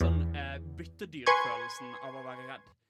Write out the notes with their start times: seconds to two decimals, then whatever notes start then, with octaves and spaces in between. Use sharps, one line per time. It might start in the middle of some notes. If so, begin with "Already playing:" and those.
0.01 E2
1.26 B4 G#5 C6 C#6 G#6